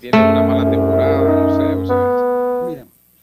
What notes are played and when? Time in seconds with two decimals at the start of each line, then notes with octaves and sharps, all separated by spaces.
0.13 F#2 A3
0.66 C2
1.28 D#4
1.89 B3